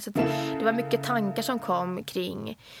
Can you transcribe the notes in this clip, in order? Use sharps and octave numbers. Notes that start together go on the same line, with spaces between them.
C#3 A#3 E4 A4 E7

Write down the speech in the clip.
Så det, det, var mycket tankar som kom kring